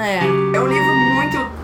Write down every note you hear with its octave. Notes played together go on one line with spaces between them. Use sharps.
C#3 F#3 G4
A#5